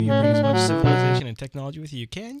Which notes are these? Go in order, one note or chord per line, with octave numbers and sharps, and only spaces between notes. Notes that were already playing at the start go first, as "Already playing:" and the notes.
Already playing: A2
C#4
D4
D4
C#4
F#3
E3
B2 D3 F#3